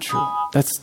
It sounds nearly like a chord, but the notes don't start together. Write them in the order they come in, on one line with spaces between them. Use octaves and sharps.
D#6 B5 G#5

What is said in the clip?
true. That's